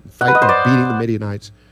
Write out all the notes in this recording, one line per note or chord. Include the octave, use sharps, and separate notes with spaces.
F#5
B4
D#5
C5
D5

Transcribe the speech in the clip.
fighting and beating the Midianites,